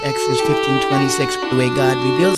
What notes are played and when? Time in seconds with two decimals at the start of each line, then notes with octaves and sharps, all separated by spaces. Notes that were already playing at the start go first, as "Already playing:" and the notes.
Already playing: A4
0.15 F#4
0.39 E4 G4
0.66 D4
0.78 E4
0.90 D4 F#4
1.42 D4 E4
1.67 F#4
1.94 F#4